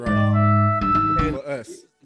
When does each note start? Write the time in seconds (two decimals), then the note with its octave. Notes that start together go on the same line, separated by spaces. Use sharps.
0.06 G#2 D5
0.34 E5
0.81 G2 E6
0.95 D#3
1.19 D3